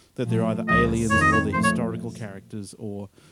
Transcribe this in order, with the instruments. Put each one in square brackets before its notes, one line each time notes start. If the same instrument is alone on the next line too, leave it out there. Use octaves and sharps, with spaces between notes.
[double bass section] A#2 F3 A3
[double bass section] C#2 C#3 F3 [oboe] D#5
[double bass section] F2 D#3 A3 C4 [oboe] C#5
[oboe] D#5
C#5
[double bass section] A#2 F3 A3 [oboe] C5
[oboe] C#5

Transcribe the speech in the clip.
that they're either aliens Yes. or they're historical Yes. characters or